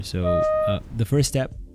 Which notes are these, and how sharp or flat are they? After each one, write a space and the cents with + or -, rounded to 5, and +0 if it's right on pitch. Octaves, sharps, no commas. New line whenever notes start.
D#5 -5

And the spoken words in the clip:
So uh, the first step,